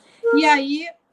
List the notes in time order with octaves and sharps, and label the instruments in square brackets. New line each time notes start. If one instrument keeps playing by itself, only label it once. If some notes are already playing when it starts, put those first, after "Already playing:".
[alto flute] A#4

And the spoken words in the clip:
E aí